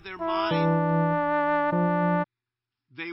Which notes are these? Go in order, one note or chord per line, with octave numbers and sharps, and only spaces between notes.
E4
E3 D4
F3 D4